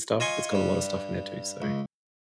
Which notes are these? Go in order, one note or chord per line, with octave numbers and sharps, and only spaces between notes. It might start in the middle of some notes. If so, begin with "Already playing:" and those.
F4 D#5 G#5 C6 C#6
G2 G3
C#2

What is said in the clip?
stuff. It's got a lot of stuff in there too. So